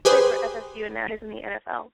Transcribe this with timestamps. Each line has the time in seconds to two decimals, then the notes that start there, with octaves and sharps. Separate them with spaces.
0.05 G4 G#4 B4 C5